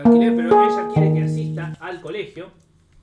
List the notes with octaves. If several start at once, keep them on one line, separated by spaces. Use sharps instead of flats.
A#3
G#4
D#3